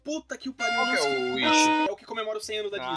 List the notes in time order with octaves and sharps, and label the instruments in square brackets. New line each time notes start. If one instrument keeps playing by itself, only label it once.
[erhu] F5
F5
[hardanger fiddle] D#4 [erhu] B4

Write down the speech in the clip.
Puta que o pariu. Qual que é Nossa, o Wish? É o que comemora os 100 anos da Disney.